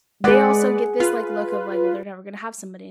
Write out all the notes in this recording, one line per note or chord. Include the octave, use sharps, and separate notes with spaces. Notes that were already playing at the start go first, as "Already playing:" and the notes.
G#3 G#4 B4 D5 F#5
F4 B4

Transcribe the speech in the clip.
they also get this like look of like well they're never going to have somebody